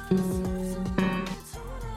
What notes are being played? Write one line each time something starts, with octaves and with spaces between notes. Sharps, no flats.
F#3
F#3